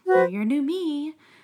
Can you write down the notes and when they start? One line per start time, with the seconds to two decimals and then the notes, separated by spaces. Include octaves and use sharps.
0.07 F#4
0.09 B4
0.12 C5